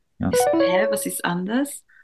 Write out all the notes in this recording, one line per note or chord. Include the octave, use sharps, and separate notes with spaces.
B4
F#5
D5
E4
C#5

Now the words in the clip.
Ja. Ich so, hä, was ist anders?